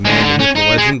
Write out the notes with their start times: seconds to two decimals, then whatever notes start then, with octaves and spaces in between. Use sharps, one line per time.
0.05 D3 G#3
0.24 D3
0.40 C#4
0.56 D#4
0.78 G#3